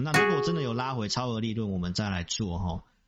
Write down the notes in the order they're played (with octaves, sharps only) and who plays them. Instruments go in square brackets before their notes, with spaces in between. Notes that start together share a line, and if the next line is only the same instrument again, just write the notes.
[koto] F#4 G#4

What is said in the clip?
那如果真的有拉回超额利润，我们再来做哈。